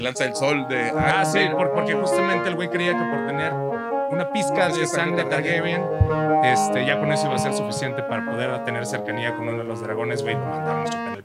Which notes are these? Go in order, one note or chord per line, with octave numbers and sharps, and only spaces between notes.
G#3
D#3
C#4
D#3
D#3
D#3
D#3
C#3
G#3
C#3
F4
A#2
A#2
F4
A#3
C#3
C#4
C#3
A#3
C#4
C#4
C#4
F4
F4
F4
G#2
D#3
G#2
D#3
D#3
D#3
D#3
G#3
G#2
G#3
D#3
G#3
C#3
C#3
C#4
A#3
C#3
A#3
G#3
G#2
D#4
A#2
A#2
A#2
F2
C#3
A#3
D#3
A#3
A#3